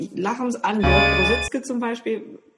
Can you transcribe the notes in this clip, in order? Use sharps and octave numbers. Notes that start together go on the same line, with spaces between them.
D2 C#3 G#3 D5 A6 D#7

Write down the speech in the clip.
Lachens an Jörg Rositzke zum Beispiel